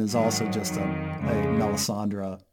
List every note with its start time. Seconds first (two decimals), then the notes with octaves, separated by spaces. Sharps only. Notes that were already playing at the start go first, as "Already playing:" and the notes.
0.11 G#2 D#3 F#3
0.65 F2 D#3
1.20 F2 C#3 G#3